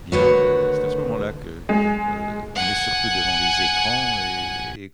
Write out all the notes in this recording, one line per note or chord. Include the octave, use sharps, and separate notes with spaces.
D2 D3 D#3 F#4 B4 C#5
G#3
F#5 G#5